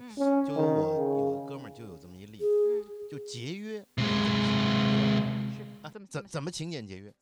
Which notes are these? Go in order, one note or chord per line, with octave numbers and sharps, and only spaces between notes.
C#4
D#3
C#3
G#4
C3 G#3